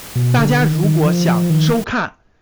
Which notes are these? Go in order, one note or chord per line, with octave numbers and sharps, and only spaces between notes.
B2
D3
D#3
D#3
F3
F3
D#3